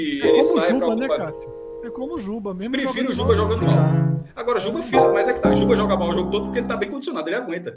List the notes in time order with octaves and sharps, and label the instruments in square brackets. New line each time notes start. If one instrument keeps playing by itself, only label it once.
[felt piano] E4 G#4 A#4 C5
[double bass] F2
C#3 E3
[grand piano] F4 G4 A#4 C5 D#5 G5
C2 D4 G#4 C5